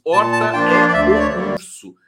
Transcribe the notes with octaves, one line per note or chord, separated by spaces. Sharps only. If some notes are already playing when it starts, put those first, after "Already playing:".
A#2 A5
A5
F3 A#3 D4 F4 G5
F5
D5
D2 E5
D5
C#5
D3 G3 A#3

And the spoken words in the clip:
Horta é o urso.